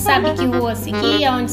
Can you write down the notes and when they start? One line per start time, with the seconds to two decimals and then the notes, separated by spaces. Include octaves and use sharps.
0.06 G#4
0.11 F#4
0.24 D#4
0.38 F3
0.52 F3
0.93 G#3
1.02 A#3
1.11 G#3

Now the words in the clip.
sabe que rua seguir, aonde